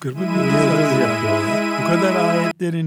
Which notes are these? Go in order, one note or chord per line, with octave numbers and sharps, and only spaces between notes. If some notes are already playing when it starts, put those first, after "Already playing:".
G#3 E4 E5 D#7